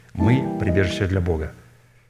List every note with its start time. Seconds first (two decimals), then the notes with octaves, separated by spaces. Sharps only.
0.20 E3 G3 A#3 A5
0.45 G5
0.68 D#5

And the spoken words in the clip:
Мы– прибежище для Бога.